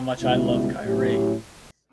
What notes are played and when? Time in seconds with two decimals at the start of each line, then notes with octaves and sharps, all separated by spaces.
0.20 C#2 B2 G3 B3 E4
0.83 A2 F#3 C#4 E4 G4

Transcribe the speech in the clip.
much I love Kyrie.